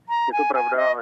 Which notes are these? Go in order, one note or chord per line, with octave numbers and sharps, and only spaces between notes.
A#5
G#5
G#5
D#5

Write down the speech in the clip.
Je to pravda a